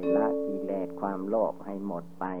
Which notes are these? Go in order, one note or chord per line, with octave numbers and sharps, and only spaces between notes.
C#4 A4 D5